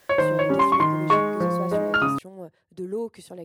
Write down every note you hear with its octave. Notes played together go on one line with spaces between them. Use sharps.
C#5
D#3 C5
C#5
G3 C#4
C6
C#6
D#3 C6
G#3 D#4 C#6
F3
G#3 D#4
F6
C#3 D#6